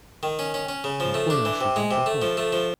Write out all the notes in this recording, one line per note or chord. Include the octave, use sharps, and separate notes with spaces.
D#3
C#4
C#4
C#4
C#3
F3
A3
D4
E3
C3
G#3
C3
A3
F3
A3
F3